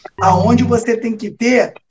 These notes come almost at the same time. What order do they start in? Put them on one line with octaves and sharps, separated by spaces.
G2 E3 F#3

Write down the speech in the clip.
aonde você tem que ter